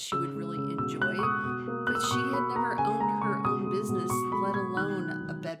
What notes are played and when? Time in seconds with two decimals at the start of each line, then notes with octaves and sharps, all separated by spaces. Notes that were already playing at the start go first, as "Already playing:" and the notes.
0.12 C#3 E6
0.35 G#3
0.57 C#3
0.78 B2 E6
1.01 G#3 F#6
1.19 C#6
1.23 B2 D#6
1.45 B2
1.68 A#3
1.87 A#3 F#6
1.95 E6
2.04 D#6
2.11 B2 C#6
2.33 A#3 B5
2.55 A#3 A#5
2.78 C#3 G#5
3.00 G#3 A#5
3.21 C#3 C#6
3.45 B2 D#6
3.66 G#3
3.89 B2
4.10 B2 C#6
4.32 G#3 B5
4.54 B2 G#6
4.76 D#3 F#6
4.99 F#3
5.21 D#3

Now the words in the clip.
she would really enjoy, but she had never owned her own business, let alone a bed